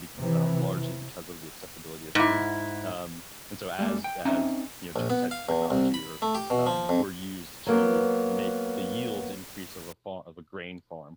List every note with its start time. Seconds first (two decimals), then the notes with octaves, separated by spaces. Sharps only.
0.18 C3 E3
2.15 G#2 E4
3.79 G3 G#3 A#3
4.04 G5
4.25 C4 C#4 D#4 E5 A#5
4.96 A#1
5.10 B3
5.31 F5
5.49 E2
5.70 C2
5.94 B5
6.22 A3
6.35 G4
6.50 B2
6.66 F3
6.89 F2
7.67 F#3 A#3 B3